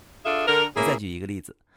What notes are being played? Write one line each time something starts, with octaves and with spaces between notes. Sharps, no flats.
D4 F4 G#4 A4 E5
D3 A#4
A#3 C#4 E4 G#4